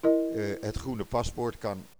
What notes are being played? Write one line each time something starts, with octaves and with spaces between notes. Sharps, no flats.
E4 A#4 D#5